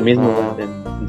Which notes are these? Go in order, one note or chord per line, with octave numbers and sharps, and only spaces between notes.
A2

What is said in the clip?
mismo, en